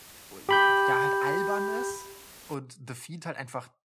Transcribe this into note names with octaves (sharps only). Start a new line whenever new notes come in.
G4 B5 G6